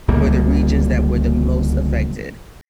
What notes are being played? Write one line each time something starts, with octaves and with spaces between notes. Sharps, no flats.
D1 C#2 G3 A#3